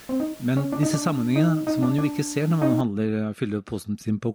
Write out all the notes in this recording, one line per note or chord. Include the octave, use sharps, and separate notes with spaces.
C4
D#4
C#4
D4
D#4
D4
D#4
D#4
D4
D4
D#4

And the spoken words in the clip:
Men disse sammenhengene som man jo ikke ser når man handler, fyller posen sin på